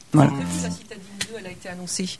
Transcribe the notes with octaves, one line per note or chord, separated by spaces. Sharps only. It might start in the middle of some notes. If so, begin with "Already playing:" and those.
A2
C#3
F2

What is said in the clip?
Voilà. Prévu, la citadine 2, elle a été annoncée.